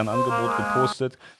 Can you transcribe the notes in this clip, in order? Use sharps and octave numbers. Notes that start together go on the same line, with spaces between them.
C5
A#3
G#3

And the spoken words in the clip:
ein Angebot gepostet